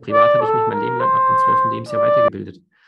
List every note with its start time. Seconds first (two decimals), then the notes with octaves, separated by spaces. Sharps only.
0.12 D5
0.41 A4
0.71 A#4
1.00 C5
1.89 D5